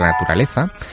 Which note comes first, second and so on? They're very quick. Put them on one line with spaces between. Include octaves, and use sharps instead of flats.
A5 A6 F#5 B5